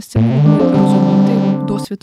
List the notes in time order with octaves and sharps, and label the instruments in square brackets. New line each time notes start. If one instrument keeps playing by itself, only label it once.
[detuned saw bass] A2
A#2
C3
D3
[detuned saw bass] D#3 [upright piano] D4
[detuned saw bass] F3 [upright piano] C4
[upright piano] D3 [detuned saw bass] G3
[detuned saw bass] G3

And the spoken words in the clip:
з цими людьми, розуміти досвід